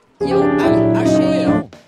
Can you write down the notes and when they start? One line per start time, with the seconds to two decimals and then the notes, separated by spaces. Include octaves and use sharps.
0.20 C#3 F3 G#4
0.31 G4
0.41 D4
0.52 D4
0.63 A#2 F#3 E4
1.05 C#3 F#3 D#4
1.46 A2 F3 D4